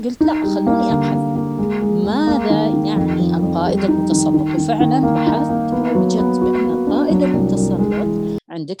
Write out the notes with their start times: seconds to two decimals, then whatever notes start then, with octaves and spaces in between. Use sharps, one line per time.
0.21 D#4
0.44 G3
0.67 A#3
0.90 D3
1.12 A#3
1.36 A#3
1.59 G#3
1.82 G#3
2.05 G#3
2.27 A#3
2.50 D#3
2.74 D#3
2.96 F2
3.20 F3
3.43 F2
3.65 G3
3.88 D#4
4.11 D#3
4.34 D#3
4.57 D#3
4.80 D#3
5.03 A#3
5.27 D#4
5.49 A#3
5.72 B3
5.95 F#3
6.18 B3
6.42 F#4
6.65 A#3
6.87 D4
7.10 F#3
7.33 C2
7.57 C2
7.79 G#3
8.03 E3